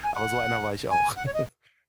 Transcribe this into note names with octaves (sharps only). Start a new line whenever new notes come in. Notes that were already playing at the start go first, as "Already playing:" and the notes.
G#5
F#5
G#5
F#5
C#5
D#5